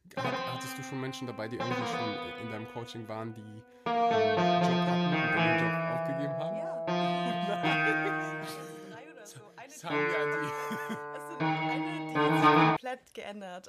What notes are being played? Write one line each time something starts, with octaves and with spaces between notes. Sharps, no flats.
C4
B3
C4
C4
B3
A#3
B3
A#3
A3
F3
F3
F3
D#3
E3
F3
D#3
D3
D#3
D3
D#3
D3
D#3